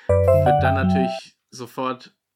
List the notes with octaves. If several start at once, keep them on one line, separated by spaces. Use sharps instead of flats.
F#2 B4 D5
C5 E5
D3
D5 F#5
F#2
E5 G5
F#3